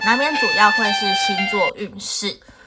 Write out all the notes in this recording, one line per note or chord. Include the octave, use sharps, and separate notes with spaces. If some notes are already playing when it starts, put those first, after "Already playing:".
Already playing: A5
A5
G5
F5